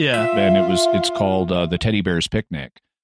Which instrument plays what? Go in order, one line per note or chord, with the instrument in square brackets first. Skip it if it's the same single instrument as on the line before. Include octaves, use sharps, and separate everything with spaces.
[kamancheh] F4 [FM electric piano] E5